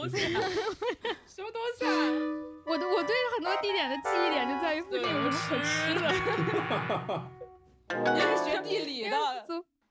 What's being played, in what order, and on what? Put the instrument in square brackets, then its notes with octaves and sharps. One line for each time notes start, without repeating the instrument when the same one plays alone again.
[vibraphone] D#4 [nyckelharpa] B4 D5
[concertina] D5 B5
C5 D#5 E5 F#5 G5 A#5
G#5 A#5
G4 A4 B4 D5 F5 F#5
C#4 F#4 G#5 B5
[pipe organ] A2 D#3 E3 [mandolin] D5
[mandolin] F#4
[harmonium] B2 D#3 G#3 [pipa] F3
[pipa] C#4 F#5
[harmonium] F3 E4 [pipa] D4 F#4 D5
[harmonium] D#3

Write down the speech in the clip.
啊？什么东西啊？我的我对很多地点的记忆点就在于附近有什么可吃的。你是学地理的，走